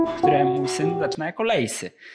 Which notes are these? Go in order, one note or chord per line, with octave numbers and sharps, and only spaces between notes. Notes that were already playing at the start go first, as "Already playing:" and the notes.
Already playing: E4
F#4
G4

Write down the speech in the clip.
które mój syn zaczyna jako lejsy.